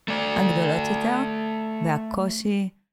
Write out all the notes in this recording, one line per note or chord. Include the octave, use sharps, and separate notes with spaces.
A3 D5